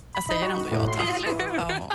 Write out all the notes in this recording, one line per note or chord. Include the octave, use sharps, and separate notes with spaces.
B5
D#4
F#4
A2
C6
D#6
E3